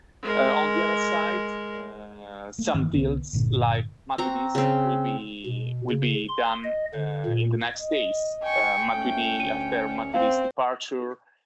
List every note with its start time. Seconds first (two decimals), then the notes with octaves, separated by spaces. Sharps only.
0.23 G#3 A#4
2.58 A3 A#3
2.74 F#1 G#2 D#3 E3
2.94 C2 D3 B3
3.33 G1 A#2 D3
4.18 C4 F#4 A#5
4.55 C#3 C4
5.46 B2
5.90 C#3
6.28 C6
6.64 D#5
6.94 D3
7.26 A#2
7.75 D#5
8.43 G5 G#5 C#6
8.93 G#2 A3 C#4
9.40 D2 D#7
10.14 C4 C5 F5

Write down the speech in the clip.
Uh, on the other side, uh, some deals like Matuidis will be will be done uh, in the next days. Matuidi, after Matuidi's departure,